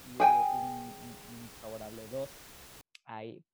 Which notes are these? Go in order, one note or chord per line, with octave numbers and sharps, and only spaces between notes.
G#4 G5 G#5